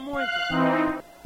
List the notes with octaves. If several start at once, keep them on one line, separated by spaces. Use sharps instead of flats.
F5 F#6
E3 C4 D#4